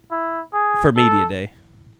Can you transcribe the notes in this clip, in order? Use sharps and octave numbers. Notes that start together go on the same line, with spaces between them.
E4
G#4
A4